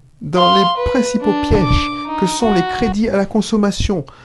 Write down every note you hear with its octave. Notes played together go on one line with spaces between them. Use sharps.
F5 C6
B4
D4
D6
D#4
F#4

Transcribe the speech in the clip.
dans les principaux pièges que sont les crédits à la consommation,